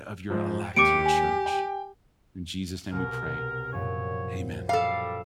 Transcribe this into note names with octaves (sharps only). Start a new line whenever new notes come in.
G#2 F3
D#2 G4 D6 C#7 D7
G#5
G5
C2 B2 A#4
F#2 A#2 F3 C#5
G3 A4 F5